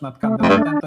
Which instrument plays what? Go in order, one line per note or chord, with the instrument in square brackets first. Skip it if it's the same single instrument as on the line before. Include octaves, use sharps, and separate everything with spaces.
[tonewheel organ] A3
[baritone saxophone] F2 [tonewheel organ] A3
[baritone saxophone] G2
[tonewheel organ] D4